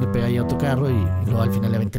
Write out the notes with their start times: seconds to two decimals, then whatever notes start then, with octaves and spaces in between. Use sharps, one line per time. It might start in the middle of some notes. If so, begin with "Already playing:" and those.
Already playing: G2
0.36 E2
0.82 F#2
1.28 G2